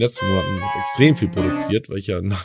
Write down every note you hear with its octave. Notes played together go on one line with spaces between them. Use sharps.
C5
C#5 G#5 B5
F3
C3 C#4 D4 D#5